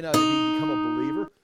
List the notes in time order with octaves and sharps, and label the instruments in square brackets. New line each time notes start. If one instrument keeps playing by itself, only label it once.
[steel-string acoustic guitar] D#4